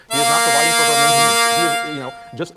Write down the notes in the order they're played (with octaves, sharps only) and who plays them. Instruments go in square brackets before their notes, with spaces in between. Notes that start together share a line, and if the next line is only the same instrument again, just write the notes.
[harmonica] A#3 F5